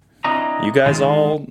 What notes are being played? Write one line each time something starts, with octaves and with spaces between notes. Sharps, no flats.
C4 D4 E4 D#5 A#5
D#3 G#3 F4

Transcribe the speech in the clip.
you guys all